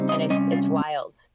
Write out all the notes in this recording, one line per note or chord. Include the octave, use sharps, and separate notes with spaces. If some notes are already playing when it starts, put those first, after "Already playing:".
Already playing: C#3 G3 C4 D#4
D#5
C3 G3 C#4 D#5
F4